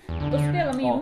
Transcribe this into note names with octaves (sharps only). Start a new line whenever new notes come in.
E2
D3
D3